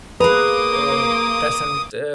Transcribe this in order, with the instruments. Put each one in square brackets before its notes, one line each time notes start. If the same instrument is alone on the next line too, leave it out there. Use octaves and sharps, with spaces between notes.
[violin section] A#3 C6 D6 [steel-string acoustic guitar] G#4 A#5 [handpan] B4 [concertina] D#6